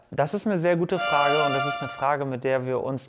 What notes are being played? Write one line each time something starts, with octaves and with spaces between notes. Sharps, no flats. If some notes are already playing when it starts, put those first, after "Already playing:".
D5 F5